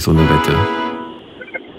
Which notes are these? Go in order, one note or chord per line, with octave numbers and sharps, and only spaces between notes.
A#3 B3 C#4 E4 G#4 B4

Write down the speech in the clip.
so eine Wette.